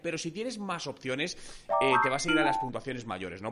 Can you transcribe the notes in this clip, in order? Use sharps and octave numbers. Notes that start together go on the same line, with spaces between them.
D5 E5 G5 A#5 D6
A5 A#5 C#6 D#6 E6 G6
C7
D#4 E4 F6 D7 F#7
G5 A5